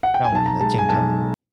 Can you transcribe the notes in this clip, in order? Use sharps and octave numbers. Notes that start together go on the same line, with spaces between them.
F#5
G5
G#5
B1 A5
A#5
G#3 A5
G#5
B1 A5